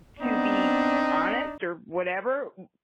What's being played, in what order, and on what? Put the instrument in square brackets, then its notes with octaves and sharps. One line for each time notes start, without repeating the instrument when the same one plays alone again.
[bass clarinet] B3 [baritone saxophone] C4 [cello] D4 [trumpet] D#4